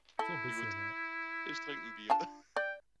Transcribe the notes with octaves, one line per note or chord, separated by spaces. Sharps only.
E4 A4
D4 F4 A5
D5 G5